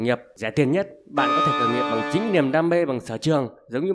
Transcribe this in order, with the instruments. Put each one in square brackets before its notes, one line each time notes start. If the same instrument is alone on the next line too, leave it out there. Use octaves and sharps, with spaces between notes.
[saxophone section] D3 D4 [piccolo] D#6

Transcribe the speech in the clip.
nghiệp rẻ tiền nhất. Bạn có thể khởi nghiệp bằng chính niềm đam mê bằng sở trường, giống như